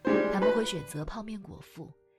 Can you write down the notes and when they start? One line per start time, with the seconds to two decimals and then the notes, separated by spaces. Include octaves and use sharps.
0.05 G3 G#3 C5
0.42 B4 B5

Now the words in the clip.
他们会选择泡面果腹，